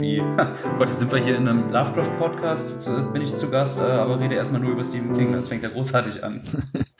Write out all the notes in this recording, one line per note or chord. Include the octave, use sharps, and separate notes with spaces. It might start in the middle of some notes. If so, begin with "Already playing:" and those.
Already playing: D3
A3 E4 G4 B4
B2 D3 F3 C4 G4 B4
B2 F3 B3 D4
A2 D3 G3 B3 D4
D3 F3 B3 D4 G4
B2 A3 E4 B4
A2 G3 D4 G4 B4
G3 B3 F4 B4
C3 G3 B3 F4 A4
D3 A3 C4 E4 G4
C3 F3 C4 E4
B2 G3 D4 F4 B4